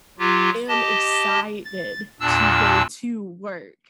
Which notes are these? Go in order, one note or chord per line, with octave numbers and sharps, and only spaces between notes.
F#3 F4 G4
G4 D#5 A5
A6
E2 A#2 D4 A5 E6